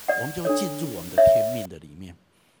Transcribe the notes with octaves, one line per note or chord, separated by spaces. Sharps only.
D5 F#5
D4 A4 C#5
C#5 E5